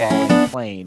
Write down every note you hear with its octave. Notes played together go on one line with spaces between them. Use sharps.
C#4 E4
B3 D4